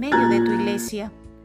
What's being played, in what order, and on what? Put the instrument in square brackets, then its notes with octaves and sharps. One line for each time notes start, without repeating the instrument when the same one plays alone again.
[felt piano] A#2 A#5 F#6 G#6 A6